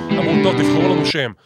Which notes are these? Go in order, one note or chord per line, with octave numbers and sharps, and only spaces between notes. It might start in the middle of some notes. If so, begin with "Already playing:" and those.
Already playing: E2
E3 G3
E3
D3
G3
B2
D4
C3
C3 A4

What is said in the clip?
אמרו, טוב, תבחרו לנו שם.